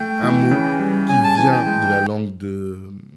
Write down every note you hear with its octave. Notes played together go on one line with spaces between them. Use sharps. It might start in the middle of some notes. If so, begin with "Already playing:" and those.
Already playing: A3 G5
E3
C#3
G3
C#3 G#5
A5
E3 G#5
G5
G#3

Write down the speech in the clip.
un mot qui vient de la langue de